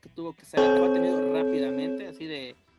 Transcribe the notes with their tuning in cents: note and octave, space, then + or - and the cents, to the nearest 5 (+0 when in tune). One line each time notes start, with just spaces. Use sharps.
C4 +0 A4 -45 C#5 +0